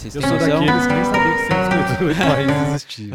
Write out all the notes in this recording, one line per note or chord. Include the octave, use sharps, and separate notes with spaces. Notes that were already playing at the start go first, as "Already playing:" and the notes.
C#4
B3
G3
A#4
F#3
G4
C#4
D3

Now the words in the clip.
Vocês eu têm sou noção? daqueles que nem sabia que 158 países existiam.